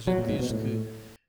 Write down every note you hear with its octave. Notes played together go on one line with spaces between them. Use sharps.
F#3
A#2
G#2
B2
A2